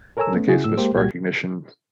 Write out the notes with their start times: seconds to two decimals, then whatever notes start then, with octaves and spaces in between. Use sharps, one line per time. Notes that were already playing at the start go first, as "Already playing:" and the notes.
0.17 A4 A#4 C#5 G#5 A#5 E6
0.33 A3 B3 C#4
0.48 C#3 E4 F#4 G#4
0.64 A2 E6
0.77 G#3 A#3 G4 C5
0.95 C2 A#2 G3 F#4 G4 G#6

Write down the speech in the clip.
in the case of a spark ignition,